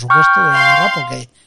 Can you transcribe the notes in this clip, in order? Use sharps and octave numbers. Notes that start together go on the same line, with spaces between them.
G5 C#6 F6
F5 C6